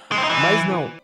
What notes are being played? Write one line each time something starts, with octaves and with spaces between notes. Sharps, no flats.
G#3
C4
D#4
E3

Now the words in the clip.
Mas não, Uhum.